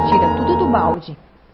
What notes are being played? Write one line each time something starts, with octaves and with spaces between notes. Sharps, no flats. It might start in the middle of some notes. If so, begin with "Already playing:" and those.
Already playing: F1 D#2 D#3 G#5 A#5
A#5